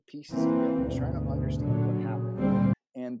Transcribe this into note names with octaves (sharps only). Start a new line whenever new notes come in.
E3 A#3 C4
D2 G#2 B2
A#2 D3 F#3
A#2 C#3
D2 A#2 D3 G3 G#3 C4